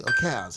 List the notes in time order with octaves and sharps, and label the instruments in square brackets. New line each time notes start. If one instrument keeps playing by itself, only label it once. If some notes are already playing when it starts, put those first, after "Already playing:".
[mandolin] G6